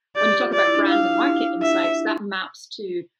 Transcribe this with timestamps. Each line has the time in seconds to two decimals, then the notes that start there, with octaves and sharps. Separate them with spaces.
0.16 G4 D5
0.40 F4
0.53 D5
0.65 E4
0.75 D4
0.86 E4 F5
1.62 E5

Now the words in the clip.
When you talk about brand and market insights, that maps to